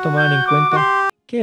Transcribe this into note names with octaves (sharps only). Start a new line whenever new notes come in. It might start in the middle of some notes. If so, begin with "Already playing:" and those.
Already playing: F#4
G6
D6
F#4
G4 C6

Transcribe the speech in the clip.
tomaban en cuenta ¿qué